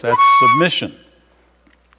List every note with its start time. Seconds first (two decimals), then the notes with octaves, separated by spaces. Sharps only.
0.06 A#4
0.12 B5
0.17 C#6